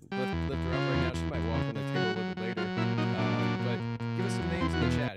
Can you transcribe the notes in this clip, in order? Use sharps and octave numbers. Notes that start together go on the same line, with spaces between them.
G3
E2
E2
C#3 F4
E2
E2
E2
C#3
C#3
F#3 F#4
F#3
F#3
F#3 F4
A#2 E4
F#3 D#4
A#2 D4
F#3
A#2
A#2
A#2
F#3
E2
E2 C4
F#4
B2 F4